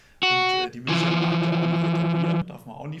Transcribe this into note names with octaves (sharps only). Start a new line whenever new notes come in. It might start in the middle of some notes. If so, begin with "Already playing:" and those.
F#4
E3 F3